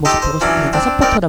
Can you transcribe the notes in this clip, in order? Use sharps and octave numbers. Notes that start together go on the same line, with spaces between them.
D#4 G4 A4 D#5 A5 C6
C5
E3 F#3 C#4 D4
C4 D4
C4 D#4 A#4 D5